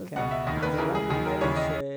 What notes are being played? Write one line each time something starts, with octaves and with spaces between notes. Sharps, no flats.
C#2 B2 F#5
E5
D#2 D#3 D#5
B4
C#2 C#3 E3 A#4
G#4
D#2 D#3 G#4
A#4
D#2 C#3 E3 C#5
D#5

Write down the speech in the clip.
אז כן, אה, אהבתי. וגם נדמה לי ש...